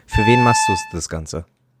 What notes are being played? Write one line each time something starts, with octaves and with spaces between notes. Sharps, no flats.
A5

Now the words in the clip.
Für wen machst du das Ganze?